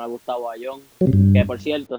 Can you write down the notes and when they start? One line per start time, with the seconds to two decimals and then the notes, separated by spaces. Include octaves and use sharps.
1.01 F#3
1.07 C3
1.13 G2